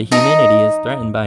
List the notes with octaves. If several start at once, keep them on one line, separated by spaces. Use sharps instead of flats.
D#4 D#5 A#5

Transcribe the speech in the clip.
humanity is threatened by